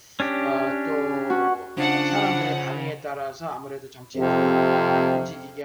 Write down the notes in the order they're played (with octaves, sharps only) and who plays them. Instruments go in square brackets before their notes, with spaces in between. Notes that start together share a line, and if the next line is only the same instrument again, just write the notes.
[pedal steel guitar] C#4 D4 G4
[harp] F#4
[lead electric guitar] C#3 [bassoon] F3 [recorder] D4 [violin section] F#5
[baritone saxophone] F2 [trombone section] C3